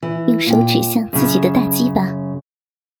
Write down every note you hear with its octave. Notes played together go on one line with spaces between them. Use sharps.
E3
A#2 G5
F#2 C#3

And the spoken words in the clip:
用手指向自己的大鸡巴。